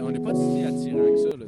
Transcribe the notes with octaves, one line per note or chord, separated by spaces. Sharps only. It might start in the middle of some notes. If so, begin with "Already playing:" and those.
Already playing: E3 G#3 B3
C#3 E3 B3 F#4 C#5
G#3 C#4 E4 G#4